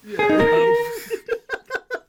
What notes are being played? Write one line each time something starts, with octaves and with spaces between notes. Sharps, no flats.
G#4
D#4
A#4